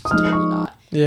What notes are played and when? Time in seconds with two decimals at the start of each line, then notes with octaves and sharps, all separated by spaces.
0.05 D#6
0.11 F3 G#3 D#4 F6
0.33 C#6